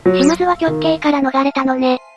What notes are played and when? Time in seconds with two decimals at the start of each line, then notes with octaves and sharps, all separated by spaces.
0.06 F#3
0.67 D#3